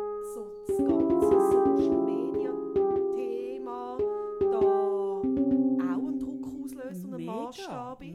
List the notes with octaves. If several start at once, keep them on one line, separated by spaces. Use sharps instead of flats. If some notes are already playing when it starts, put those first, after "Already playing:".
Already playing: G#4
G4
C#4
E4
E4
F4
G#4
G4
G4
C#4
E4
F4
G#4
G4
F4
G4
G#4
G4
G4
C4
C#4
C4